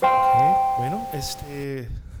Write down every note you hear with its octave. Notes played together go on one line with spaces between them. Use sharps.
C5 F5 G5 C6